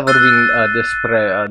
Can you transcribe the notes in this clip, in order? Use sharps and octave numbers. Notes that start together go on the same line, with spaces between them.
E6 F#6 A6 C7 D#7 G7